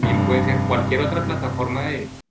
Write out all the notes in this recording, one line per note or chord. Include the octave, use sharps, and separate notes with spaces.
F1 G2